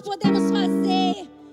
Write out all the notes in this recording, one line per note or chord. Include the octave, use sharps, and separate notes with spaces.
G3 C#4 E4 A#4